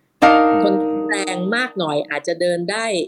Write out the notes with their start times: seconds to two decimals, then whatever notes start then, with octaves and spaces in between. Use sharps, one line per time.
0.22 D4 D#4 A#4 F5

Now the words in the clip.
คนแรงมากหน่อยอาจจะเดินได้